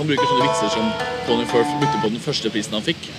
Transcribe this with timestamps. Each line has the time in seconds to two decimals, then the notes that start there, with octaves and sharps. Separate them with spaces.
0.17 B4
0.41 A3
0.72 A#4
1.00 B3
1.28 D4
1.49 D3
1.82 A4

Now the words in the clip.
Han bruker sånne vitser som Colin Firth brukte på den første prisen han fikk.